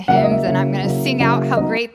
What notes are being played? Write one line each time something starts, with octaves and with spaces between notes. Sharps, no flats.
C#3 F#3 A#3 E4 F#5
E5
D#5
E5
C#3 F#3 A#3 E4
C#3 F#3 A#3 E4
C#3 F#3 A#3 E4
F#3 B3 D#4 D#5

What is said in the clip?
hymns, and I'm going to sing out How Great